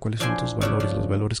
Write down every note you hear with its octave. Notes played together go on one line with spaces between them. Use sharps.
F3 D4 E4 G5 G#5 C6
C#3 D4 E4
F3